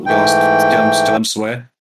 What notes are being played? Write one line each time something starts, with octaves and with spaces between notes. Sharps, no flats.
G#2 E3 A3 G5